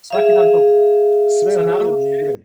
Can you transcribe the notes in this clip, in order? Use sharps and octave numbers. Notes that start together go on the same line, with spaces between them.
G#4 E5 F5